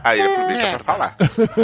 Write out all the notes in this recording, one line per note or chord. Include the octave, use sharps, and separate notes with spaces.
G4
F#4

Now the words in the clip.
Aí ele aproveita Merda. pra falar.